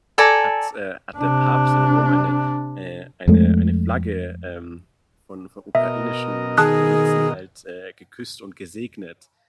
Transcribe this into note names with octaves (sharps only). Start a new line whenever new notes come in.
A4 D5 G#5 A#5
C3 D4
F2 G#3 A3
B2 A#4 D#5 E5
D#3 G#4 A5 D#6 F#6